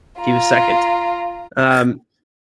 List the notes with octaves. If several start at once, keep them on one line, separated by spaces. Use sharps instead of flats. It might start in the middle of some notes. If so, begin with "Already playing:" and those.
F4 A#5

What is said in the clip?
he was second. Um,